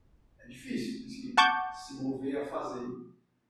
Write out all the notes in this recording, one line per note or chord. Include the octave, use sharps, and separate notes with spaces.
F#5 A5 C#6 D6 G6